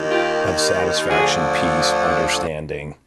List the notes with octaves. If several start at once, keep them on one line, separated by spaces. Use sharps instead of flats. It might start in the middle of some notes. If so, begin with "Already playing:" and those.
Already playing: D#2 D#3
F4 G4
D2 D3 F3 F#4 G#4